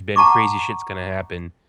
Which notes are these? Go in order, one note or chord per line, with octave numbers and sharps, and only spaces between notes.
F#5 A5 A#5 C#6 D6